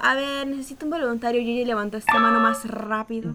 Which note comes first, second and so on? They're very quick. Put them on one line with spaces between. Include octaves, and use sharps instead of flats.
A5 D6 C#5 E6